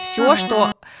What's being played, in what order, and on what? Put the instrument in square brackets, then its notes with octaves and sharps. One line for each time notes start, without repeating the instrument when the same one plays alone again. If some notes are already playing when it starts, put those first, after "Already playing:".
Already playing: [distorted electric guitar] F#4
[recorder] C#4
G#3
F#3
B3
G#3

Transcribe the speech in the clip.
все, что